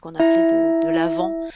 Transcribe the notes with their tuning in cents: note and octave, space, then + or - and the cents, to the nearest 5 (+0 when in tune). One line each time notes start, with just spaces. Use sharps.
E4 +0 E5 +0